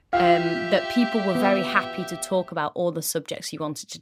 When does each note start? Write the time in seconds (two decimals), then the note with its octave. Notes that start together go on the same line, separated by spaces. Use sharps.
0.13 F4 G4 E5 F5 G5
1.35 B3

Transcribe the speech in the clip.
um, that people were very happy to talk about all the subjects you wanted to